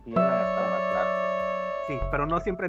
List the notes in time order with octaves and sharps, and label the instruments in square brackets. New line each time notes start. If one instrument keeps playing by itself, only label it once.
[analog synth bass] F#3 [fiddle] C#5 [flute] D5 [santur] E5
[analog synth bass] F#1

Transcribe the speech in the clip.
violan hasta matarte. Sí, pero no siempre